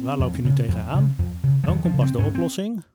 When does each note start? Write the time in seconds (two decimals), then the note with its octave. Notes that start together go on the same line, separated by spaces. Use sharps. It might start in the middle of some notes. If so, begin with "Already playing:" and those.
Already playing: C4
0.19 F2
0.45 C#3
0.68 F2
0.94 C#3
1.19 F2
1.44 C#3
1.64 F3
1.68 F2 D#3
1.85 F3
1.94 C#3
2.02 C4
2.18 G#2 C#4
2.35 C4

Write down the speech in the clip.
Waar loop je nu tegenaan? Dan komt pas de oplossing.